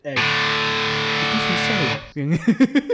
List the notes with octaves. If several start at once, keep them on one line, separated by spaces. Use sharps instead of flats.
A2 D3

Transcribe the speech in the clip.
egg. Itu susah loh. Yang